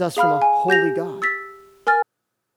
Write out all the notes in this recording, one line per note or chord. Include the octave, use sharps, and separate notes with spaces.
G#4 F5 B5 F6
G#5
G4 G6 A#6 F7
E6 A6 B6
A#4 G#5 F6 A6